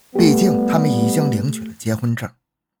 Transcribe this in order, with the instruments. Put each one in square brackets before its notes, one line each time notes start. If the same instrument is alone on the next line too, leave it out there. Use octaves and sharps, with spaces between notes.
[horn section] G3 B3 [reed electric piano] A3 G4